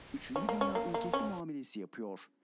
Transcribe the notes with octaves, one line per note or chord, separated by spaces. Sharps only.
C#4
A#3
C#4
A#3
A#3
C#4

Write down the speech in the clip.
3. dünya ülkesi muamelesi yapıyor.